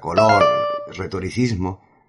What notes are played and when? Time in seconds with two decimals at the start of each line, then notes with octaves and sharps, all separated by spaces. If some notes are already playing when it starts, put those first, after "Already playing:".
0.18 E5
0.29 F5
0.41 D5